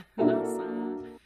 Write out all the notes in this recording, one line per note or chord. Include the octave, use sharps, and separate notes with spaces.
A#3 D4 E4 F#4 A4 A#4